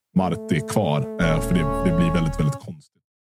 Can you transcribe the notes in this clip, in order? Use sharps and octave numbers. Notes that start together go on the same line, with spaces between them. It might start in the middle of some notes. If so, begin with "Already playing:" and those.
A3
D#1 C#4 C#5